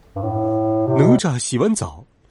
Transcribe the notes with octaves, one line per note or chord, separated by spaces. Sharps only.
G2
A2
C3
B2